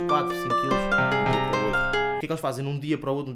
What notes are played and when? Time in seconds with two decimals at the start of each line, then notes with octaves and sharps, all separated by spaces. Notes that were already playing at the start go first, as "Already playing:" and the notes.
Already playing: F3
0.09 D6
0.30 D5
0.50 D5
0.71 G3 C5
0.91 F5
0.98 C3
1.11 G#4
1.26 C3
1.33 A#5
1.53 C5
1.73 F5
1.93 G#4